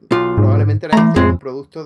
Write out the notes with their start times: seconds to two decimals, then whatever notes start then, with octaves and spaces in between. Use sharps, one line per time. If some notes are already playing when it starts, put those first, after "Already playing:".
0.12 B1 F4
0.38 G#2
0.93 E3 A3 A#5
1.16 F2 A2 G#3 C4